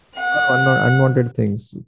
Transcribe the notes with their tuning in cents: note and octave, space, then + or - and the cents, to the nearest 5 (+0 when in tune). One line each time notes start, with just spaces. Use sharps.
F#5 -25